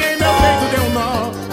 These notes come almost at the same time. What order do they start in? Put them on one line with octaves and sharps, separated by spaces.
F4 C#4 G4 A#4 B4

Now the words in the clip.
em meu peito deu um nó